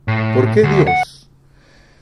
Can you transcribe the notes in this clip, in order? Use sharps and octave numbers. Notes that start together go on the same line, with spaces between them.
A2
D2
F#5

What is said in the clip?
por qué Dios